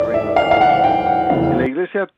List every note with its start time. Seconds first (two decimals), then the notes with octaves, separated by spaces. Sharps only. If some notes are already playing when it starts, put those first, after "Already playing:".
Already playing: F1 D5
0.14 E5
0.36 F5
0.51 F5
0.61 F#5
0.84 G5
1.06 F#5
1.30 F1 E2 C#3 F5